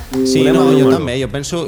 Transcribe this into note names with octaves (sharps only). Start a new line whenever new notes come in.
C3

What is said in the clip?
Sí, volem no, el jo també, jo penso...